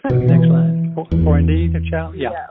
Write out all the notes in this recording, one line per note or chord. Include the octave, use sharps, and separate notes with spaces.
B2
E3
E2